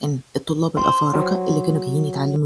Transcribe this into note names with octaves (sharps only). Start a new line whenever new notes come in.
C6
F#3